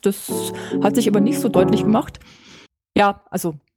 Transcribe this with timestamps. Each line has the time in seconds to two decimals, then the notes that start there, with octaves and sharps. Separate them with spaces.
0.29 A2 F#3 A3 E4 A4
0.70 C#3 F#3 C#4 F#4 A4
1.12 D3 F#3 C#4
1.54 E2 C#3 F#3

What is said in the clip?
Das hat sich aber nicht so deutlich gemacht. Ja, also